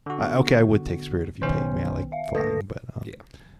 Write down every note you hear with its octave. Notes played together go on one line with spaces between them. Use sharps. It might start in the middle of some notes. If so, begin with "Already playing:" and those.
D3 F#4
B3
B1 D#3 B3 C#4 C5
E5 F5
D3 A3 A#3 A4 B4 A#6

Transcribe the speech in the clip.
I, okay, I would take Spirit if you paid me. I like flying, but um, Yeah.